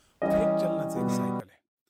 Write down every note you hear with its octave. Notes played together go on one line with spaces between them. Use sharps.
E3 G3 C#4 D#5
B2 G3 B3